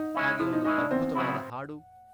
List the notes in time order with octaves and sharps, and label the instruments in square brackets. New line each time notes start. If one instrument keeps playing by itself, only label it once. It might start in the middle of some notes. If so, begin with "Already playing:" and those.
Already playing: [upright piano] D#4
[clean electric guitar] G#3 C#4 E4
[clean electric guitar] F3 [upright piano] E4
[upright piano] D#4
[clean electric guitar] G#3 C#4 E4 [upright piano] D#4
[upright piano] D4
[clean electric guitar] E2 [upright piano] C4
[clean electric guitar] C#3 F#3 B3 E4